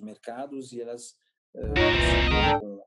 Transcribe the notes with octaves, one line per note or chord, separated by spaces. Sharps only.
C2 F2 D3
F2 A2 D#4 F4 F#4 A#4 C#5 A#6
E1 C2 A#2 E3 C4 D#4
G#3 B3 A#4 D#5
G#2 D4 E4 A4 G5